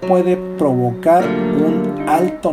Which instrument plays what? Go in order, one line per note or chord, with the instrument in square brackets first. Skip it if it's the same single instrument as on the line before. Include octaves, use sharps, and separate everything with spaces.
[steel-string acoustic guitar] F#3
[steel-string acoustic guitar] D3 G3 F4 [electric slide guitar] F#3 A3 A#3
[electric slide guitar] D#4